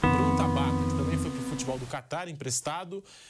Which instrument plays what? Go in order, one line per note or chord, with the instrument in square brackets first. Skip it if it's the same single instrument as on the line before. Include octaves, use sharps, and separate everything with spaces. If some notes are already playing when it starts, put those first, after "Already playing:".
[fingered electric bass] F2 D#3 [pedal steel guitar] B3 [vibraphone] C4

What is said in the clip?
O Bruno Tabata, que também foi para o futebol do Qatar, emprestado.